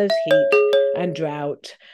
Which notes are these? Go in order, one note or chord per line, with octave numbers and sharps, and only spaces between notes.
E5
C#5
G#4
C#5